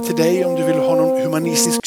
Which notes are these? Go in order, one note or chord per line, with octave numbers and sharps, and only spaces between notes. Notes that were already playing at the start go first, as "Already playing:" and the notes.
Already playing: A#3
C4
A#3